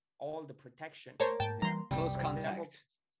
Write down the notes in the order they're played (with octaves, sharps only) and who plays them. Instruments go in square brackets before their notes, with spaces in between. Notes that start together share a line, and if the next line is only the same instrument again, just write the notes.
[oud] A#3 [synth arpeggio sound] C5 C#5 A5
[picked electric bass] G#2 [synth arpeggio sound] G5 A5
[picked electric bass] E3 G3 [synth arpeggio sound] A#5 C6
[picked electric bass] F#1 C2 C3 [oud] G3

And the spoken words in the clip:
all the protection. Yeah, close for contact. Example,